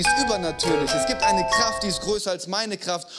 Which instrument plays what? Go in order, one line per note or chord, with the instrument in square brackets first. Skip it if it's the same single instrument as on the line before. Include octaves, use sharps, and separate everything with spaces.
[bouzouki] B3 [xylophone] G#5 G6
[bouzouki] D3 C#4 A#4
C4 E5 G5
[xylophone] A5
C#6 A#6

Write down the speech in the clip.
ist übernatürlich. Es gibt eine Kraft, die ist größer als meine Kraft.